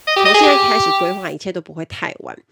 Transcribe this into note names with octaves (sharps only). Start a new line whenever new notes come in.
D#5
G4
D#5
G#4
G4